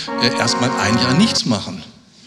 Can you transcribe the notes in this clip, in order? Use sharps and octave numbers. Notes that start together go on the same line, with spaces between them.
A#3 C#4
F#3 C4
F#2 C4
C#3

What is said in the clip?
äh, erstmal ein Jahr nichts machen,